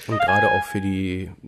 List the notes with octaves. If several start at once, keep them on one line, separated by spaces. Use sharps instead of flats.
D#5
F5
G#5